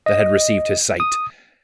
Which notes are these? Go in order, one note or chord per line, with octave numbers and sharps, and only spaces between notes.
D#5
D#6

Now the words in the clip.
that had received his sight.